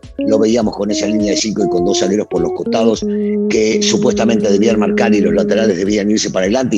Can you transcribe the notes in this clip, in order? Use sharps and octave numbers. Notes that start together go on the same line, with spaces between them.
C#4
D#4
F4
F#4
A#3
G#3
G#3